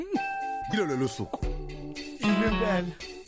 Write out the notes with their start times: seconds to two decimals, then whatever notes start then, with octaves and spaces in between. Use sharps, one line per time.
0.16 G5 E7
2.24 G#3 E4
2.52 F#3